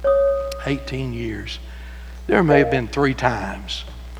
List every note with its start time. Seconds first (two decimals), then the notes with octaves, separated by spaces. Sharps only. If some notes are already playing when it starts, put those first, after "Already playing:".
0.04 C#5 D#6
2.50 A#4 D#5 F5